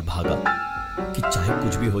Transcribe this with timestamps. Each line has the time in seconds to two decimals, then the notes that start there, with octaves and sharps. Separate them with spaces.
0.24 F#3 G#3 C#4 D4 A#4
0.45 G5 G#5 E6 F6 A6
0.97 F#3 G3
1.23 G4 E5 F5 C6 E6 F6
1.48 B2 D3 C#4 D#4 A4